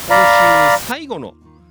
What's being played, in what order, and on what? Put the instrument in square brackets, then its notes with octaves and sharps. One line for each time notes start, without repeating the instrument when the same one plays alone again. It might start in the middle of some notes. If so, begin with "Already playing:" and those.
[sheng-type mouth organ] D5 F5 A#5 B5